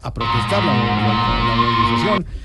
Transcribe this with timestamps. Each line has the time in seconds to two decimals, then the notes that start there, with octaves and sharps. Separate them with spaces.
0.21 A#2
0.30 G#2
0.49 G#2
1.07 A#2